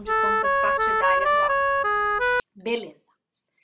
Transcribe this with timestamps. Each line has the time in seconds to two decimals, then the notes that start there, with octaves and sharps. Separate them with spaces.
0.08 A4
0.44 C#5
0.79 A4
1.02 C#5
1.20 C#5
1.25 D5
1.49 C#5
1.84 G#4
2.20 B4